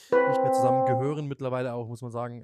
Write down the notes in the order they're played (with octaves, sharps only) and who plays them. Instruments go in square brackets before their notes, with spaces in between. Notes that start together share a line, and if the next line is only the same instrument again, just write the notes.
[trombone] C4 [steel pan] B4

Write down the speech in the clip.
nicht mehr zusammengehören mittlerweile auch, muss man sagen.